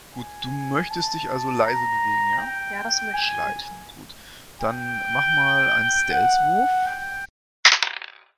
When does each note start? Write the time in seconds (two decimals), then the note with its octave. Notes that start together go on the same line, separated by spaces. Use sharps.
0.15 G#5
0.90 A5
1.64 A#5
2.38 G5
3.14 G#5
4.62 G5
6.11 F#5
6.86 G5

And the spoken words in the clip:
Gut, du möchtest dich also leise bewegen, ja? Ja, das möchte ich Schleichen. Gut. Dann mach mal einen Stealth-Wurf.